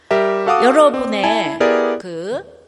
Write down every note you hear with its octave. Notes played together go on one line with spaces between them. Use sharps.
G3 G4 A#4 E5
F#4 A4 F5 F#5 D6 D#6
C4
E4 G#5 A5
B3 E4 G4 G#4 A#4 D5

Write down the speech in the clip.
여러분의 그